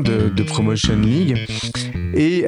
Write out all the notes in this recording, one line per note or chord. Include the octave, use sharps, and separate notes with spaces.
G3
F#2
D#3
B1
G#2
A2
A2
A#2
B2
F2